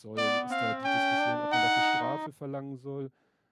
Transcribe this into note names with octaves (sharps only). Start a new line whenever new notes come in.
B3 D5
C4 F5
C#4 G5
D4
D#4 F#5